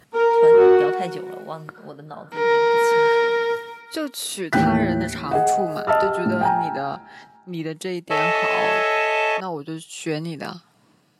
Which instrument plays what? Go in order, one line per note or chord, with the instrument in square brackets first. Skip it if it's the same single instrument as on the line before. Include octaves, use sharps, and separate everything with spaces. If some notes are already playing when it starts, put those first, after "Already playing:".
[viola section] A#4
F#4
[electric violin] A#4
[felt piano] D#2 A2 E3 G5 F#6 B6
G#4 D#5 F#5
D#5 A5 E6 F6
G4
A2
G5 G#5 A#5
[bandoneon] A4 C#5 D#5 E5 G#5 A5